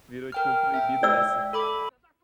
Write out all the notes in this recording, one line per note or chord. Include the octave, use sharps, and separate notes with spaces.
A#4 G5 F6
E5 G5
D5 E6
A4 B5 D6